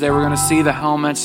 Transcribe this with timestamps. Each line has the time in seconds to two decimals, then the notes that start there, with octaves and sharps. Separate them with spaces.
0.08 G1 D3 G5 B5 C6 E6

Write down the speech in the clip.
They were going to see the helmets.